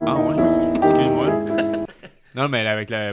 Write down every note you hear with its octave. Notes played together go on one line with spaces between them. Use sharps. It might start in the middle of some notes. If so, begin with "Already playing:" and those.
Already playing: E2 D#3 A#3 E4
D#4
E2 E4
D#3 A#3 D#4 G4
G#2 E4 G#4
E4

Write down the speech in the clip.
Ah ouais? Oui. Excuse-moi. non, mais avec la...